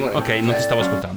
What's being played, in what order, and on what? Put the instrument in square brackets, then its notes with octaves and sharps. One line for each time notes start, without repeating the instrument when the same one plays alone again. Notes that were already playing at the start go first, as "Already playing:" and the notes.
[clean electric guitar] A2 A3 C4
[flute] D5
[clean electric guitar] F#3 C#4 F4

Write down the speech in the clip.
Moretti. Ok, non Eh, ti stavo ascoltando.